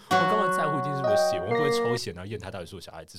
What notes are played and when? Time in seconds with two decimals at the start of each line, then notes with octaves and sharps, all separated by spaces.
0.11 F#3 F#4
1.04 D#5 G5
1.51 A#3 A#6 C7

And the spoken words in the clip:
我干嘛在乎？一定是我血，我不会抽血然后验他到底是我小孩子。